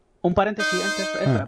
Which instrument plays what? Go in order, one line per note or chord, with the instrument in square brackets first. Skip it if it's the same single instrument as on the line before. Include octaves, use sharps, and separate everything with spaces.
[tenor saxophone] D#4 [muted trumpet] C5